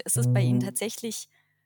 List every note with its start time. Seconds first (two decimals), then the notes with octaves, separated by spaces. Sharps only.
0.16 B2